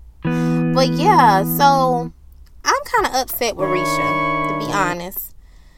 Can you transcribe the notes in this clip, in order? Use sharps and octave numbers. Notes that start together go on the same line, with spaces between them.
E3 B3
D#3 D4 C#5 E5 B5 C#6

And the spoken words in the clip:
But yeah, so I'm kind of upset with Risha, to be honest.